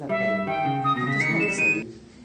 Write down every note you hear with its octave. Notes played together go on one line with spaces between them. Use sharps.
G3 E5
D#3 G5
C#3
C#3 D#6
B2 A#6
C#3 B6
D#3 C#7
E3
G#3 E7
G3
D#3 D#7